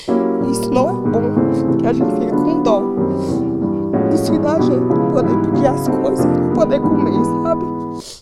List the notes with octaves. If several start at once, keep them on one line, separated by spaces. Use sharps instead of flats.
F#3 A#3 C#4 E4 G4
A#2 G3 A#3
B2 G3 B3
G#2 D#3 G#3
E2 C#3 E3 A3 C4
C3 E3 A3
F#3 A3 D4 F4 G#4
D3 F#3 B3 D4 F4
G3 B3 E4 G4
F#2 D#3 G3 C4
E2 C3 E3 G3
G2 E3 G3
A2 F3 G#3 C#4 F#4
G2 E3 G#3
B2 F#3 B3 E4 G4
C#3 F3 G#3 B3 E4
G#2 E3 G3 B3 E4
C#3 F#3 B3 E4
G3 C4 D#4 F#4 A4
F2 C3 F3 A#3 D4
D#3 G#3 B3
G#2 E3 G3 B3 D4
E3 G#3 B3